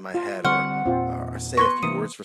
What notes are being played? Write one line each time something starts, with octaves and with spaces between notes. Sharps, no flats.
F4
D3 G3 C4 F#5 C6 C#6 F6
E2 A#2 C4 F4
B3 B4 C6 C#6 G#6 A#6
C3 E3 A#3 D#6 C#7 D#7